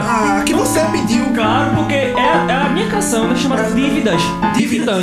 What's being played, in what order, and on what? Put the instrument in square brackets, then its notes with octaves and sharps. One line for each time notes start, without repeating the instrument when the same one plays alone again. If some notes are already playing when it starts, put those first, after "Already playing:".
Already playing: [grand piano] G#3
B5
D4
A2
G#3
D4
A2
G#3
B3
B5
A5
F3 G#5
G#3
D4
F3
A3
C#4
F3 B5
G#3 A5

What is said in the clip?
ah, que você pediu. Claro, porque é, a- é a minha canção, né? Chamada É, Dívidas. Dívidas.